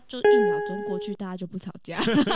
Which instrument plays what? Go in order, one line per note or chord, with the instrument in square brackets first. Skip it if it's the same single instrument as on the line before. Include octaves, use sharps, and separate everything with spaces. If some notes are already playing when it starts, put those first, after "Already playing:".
[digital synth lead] G#4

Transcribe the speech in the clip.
就一秒钟过去，大家就不吵架。